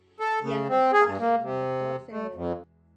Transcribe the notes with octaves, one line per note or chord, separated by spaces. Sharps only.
A4
C#3
C4
G#4
G2
A#3
C3
A3
F2